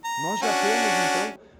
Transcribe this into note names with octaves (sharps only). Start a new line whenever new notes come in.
A#5
C#4 D4 F#4